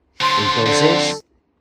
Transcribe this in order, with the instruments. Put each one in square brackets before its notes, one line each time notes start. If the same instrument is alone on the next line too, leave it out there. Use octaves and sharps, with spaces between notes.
[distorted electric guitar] D3 F#3 [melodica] C5 A5 [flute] C6
[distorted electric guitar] F2 [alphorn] D3 [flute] A4